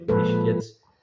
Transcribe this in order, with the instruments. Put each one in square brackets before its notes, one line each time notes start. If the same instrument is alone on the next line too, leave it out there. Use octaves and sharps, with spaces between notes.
[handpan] A#2 F3 G#3 A4 B4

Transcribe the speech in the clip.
Und nicht jetzt,